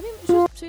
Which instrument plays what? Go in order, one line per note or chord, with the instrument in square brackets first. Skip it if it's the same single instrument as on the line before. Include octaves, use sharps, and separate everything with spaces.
[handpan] F4